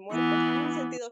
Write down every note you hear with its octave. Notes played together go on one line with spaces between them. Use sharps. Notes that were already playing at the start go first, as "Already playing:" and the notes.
E3 B3